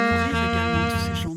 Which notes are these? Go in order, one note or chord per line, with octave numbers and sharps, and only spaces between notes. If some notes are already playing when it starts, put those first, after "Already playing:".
Already playing: A#3
F2
E2 A#3
F2
E2 G2
E2 G2